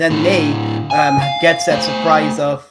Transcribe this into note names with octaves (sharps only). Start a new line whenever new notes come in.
A2 D3
G#5
F5
A3 C5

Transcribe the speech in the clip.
then May um, gets that surprise of